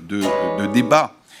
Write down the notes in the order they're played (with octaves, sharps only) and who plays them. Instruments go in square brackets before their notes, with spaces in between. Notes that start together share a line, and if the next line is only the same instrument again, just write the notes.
[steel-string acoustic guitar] G3 G#3 D#4 B4 C#5